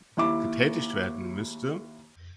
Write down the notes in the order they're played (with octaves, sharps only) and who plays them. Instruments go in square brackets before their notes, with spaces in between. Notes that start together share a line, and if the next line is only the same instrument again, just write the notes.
[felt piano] D#2 E4 D6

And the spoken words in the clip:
getätigt werden müsste